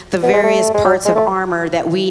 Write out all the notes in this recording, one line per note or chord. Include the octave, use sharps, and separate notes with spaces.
B3
G#3
A3
G#3
F#3
G#3
A3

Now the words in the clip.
the various parts of armor that we